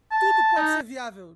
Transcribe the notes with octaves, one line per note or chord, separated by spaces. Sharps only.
A5
D#4